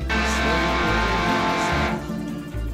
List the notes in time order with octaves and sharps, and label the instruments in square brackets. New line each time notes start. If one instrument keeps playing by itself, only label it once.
[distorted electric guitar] F3 A3